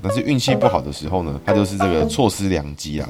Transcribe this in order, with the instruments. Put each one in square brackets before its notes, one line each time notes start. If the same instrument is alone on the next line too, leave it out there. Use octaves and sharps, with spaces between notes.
[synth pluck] C#5
G#3 B3 C4
C#5 C6 D#6 E6 F#6
A4 C#5 B5 G#6
E5 F5 C#6 F6
D#2 A3 A#3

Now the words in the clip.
但是运气不好的时候呢，他就是这个错失良机啊。